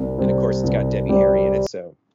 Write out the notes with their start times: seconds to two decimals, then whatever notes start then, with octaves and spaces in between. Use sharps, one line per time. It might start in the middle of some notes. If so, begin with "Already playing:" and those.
Already playing: C2 G3 C4
0.18 C3 G3 C4
0.63 C2
1.08 C3 G3 C4